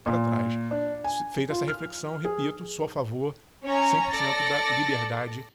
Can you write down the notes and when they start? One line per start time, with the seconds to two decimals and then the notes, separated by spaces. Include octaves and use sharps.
0.06 A#2
0.71 D4
1.04 G#5
1.50 F4
1.68 F6
2.25 G#4
3.64 C#4 C#5 G#5 A#5
4.13 A4 D5 A6 A#6 C#7